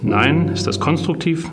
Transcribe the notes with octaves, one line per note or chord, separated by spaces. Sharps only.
G1 F3 F#3 E4